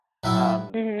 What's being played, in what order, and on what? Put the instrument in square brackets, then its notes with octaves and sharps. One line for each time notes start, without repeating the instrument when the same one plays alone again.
[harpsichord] A2 F#3 A3 E4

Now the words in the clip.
um, Mhm.